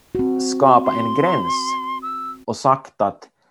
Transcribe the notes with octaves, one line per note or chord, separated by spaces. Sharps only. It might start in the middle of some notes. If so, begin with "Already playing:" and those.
C4 F#4
C6
E6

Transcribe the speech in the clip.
skapat en gräns och sagt att